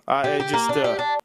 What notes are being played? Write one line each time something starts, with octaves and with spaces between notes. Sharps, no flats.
G4
G4
A#3
D4
G4
D4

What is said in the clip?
I just, uh,